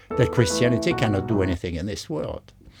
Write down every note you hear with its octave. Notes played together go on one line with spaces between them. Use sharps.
E2 A4
B4
E3 A3
E4
B1 F#4
A2 F#3 A3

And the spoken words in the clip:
that Christianity cannot do anything in this world.